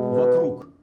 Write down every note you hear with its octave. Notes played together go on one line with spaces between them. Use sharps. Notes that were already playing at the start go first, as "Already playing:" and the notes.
Already playing: B2 G#3
B4